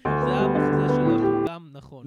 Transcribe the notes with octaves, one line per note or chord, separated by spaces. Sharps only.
D2
B3
G3
D3
D2
B3
A2
G4